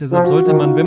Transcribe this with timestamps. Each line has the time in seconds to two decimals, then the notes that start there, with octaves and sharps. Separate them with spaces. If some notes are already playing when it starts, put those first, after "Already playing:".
0.12 F3 F4
0.24 F#4
0.35 F4
0.46 D#3 D#4
0.56 F#4
0.63 F4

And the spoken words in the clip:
Deshalb sollte man, wenn